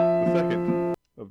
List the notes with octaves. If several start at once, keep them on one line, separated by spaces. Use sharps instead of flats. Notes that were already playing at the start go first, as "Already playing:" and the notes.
Already playing: F3 E5
F3
F3